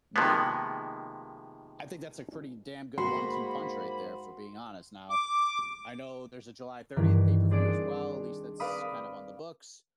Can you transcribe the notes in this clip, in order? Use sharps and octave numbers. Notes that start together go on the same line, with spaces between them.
C3 D#3 F3 G#3 A#3 B3
G#2 A#3 F#4 B5 C6
D6
G2 D#3 E3
C4 D4 G#4 D5 A6 D7
B4 D5 F5 B5 D#6